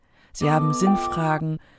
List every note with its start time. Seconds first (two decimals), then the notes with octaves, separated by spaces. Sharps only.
0.41 B3 A4 D#5 D6
0.83 F4 G5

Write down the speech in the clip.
Sie haben Sinnfragen,